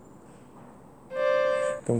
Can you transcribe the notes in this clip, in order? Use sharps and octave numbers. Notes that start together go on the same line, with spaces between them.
C5 D5